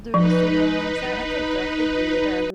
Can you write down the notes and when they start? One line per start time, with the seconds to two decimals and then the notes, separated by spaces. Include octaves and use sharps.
0.14 F3 D#4 B4